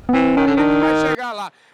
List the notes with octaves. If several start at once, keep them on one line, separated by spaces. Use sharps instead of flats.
B3
E3 C4
D#3 C#4
D3
D#3 D4
D#4